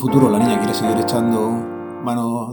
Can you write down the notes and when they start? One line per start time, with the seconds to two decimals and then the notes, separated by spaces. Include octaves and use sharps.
0.07 G2 F3 A#3 D4 A4
0.40 F4
0.46 G4
0.84 G2 F3 A#3 D4 F4